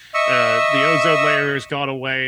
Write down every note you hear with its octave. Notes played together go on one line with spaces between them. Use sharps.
D#5 E5 C#6 E6